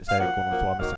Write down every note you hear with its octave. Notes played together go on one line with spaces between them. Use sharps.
F5
F#2 F3 A#3 F#5
F#2 F3 A#3
D#3 F#3 A#3 F5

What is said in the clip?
se kun Suomessa